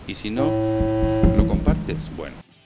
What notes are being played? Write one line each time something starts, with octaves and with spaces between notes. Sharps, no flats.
A2
D3
D#3
F3
E3
D#3
D#3